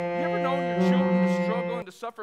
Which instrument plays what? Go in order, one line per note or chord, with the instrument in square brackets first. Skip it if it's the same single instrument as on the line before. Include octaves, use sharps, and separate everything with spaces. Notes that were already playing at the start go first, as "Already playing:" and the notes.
Already playing: [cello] F3
[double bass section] F#3